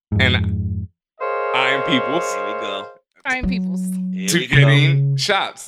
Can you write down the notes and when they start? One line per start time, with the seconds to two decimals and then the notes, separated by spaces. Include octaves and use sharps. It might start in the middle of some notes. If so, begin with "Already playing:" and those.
0.12 F2 G#2
1.20 G#4 A#4 C5 C#5 D#5 F5
3.43 F#3
4.53 C#3